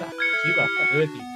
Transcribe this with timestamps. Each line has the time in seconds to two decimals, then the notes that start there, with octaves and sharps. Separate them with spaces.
0.18 F6 G#6 C#7